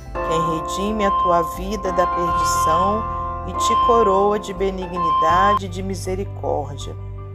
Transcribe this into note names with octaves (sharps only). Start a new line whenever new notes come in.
F3 A3 D4 F4 A5
C6
F3 C4 F4 C6
C6
G5
F5
D6
C6
A5
A3 D4 F4 C6
A5
C6
D6
A3 F4 C6